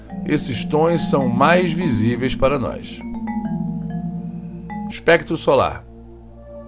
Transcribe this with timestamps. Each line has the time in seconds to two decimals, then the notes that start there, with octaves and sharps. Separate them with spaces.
0.10 F3 G3
0.54 F3
0.88 G#3
0.99 F3 G3
1.21 F#3 G#3
1.51 G#3 A#3
1.81 A3 B3
3.01 A#3
3.14 A3
3.28 G#3 A#3
3.45 E3 F#3
3.82 E3
3.90 F3
4.70 G#3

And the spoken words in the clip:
esses tons são mais visíveis para nós. Espectro solar.